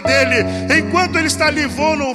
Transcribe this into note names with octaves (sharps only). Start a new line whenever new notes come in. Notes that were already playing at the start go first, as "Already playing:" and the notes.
F#2 E5
F#2
G#3
F#2
E2
G#3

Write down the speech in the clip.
dele. Enquanto ele está ali, vou, não